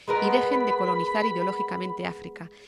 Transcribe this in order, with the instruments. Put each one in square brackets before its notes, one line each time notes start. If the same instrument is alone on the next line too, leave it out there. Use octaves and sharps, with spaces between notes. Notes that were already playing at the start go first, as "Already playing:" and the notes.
[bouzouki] G#3 B3 A#4 [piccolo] B5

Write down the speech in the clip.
y dejen de colonizar ideológicamente África.